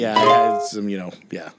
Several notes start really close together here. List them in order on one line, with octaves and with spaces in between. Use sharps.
B5 E5 G#4 C6 F5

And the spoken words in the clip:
Yeah. I had some, you know, yeah.